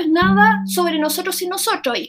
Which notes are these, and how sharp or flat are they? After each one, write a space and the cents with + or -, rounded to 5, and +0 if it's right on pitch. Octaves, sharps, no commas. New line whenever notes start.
G3 -25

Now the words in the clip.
es nada sobre nosotros y nosotros, y